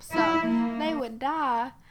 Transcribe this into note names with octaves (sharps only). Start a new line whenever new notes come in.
E4
A#3